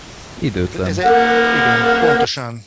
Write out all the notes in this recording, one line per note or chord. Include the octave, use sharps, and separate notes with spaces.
A#3 F#5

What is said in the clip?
Időtlen. Ez egy, igen, pontosan.